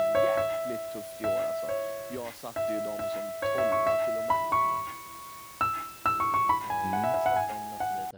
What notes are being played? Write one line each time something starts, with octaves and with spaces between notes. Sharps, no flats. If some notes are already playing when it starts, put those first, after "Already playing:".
Already playing: E5
C#5
E5
E5
C#5
E5
E5
C#5
E5
C#6
E5
B5
C#6
E6
E6
C#6
C#6
B5
G#5
F#5
E5
E5
F#5
G#5
F#5